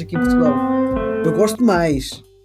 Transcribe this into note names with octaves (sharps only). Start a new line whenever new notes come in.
B3
C4
A3